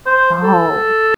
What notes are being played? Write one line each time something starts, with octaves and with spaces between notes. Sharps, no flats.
C5
A4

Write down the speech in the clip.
然后。